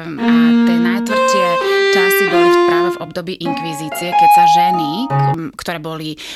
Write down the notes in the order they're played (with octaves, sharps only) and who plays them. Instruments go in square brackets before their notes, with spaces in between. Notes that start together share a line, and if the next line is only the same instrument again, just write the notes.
[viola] A#3
C5
G4
F4
[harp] C#4
F5
G#5
D#4
C#3